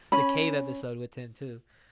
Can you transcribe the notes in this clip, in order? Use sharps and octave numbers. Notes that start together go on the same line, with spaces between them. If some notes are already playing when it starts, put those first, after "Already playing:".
C#4 B5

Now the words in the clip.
the cave episode with him too.